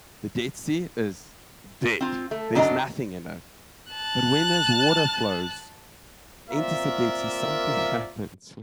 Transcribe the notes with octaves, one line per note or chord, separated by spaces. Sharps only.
C4 F4
A3
F#2 F#3 D4 D#5 A5 A#5
A5 F#6
A#3 C4 F4 A#4 D5 E5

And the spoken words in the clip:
The Dead Sea is dead, there's nothing in it. But when there's water flows, it enters the Dead Sea, something happens.